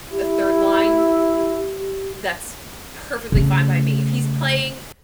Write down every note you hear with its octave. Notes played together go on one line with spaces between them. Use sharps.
E4 G4
C#3 A3